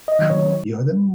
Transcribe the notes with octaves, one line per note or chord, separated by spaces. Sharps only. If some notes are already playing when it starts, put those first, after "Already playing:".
D#5
D#3 F#3
C#5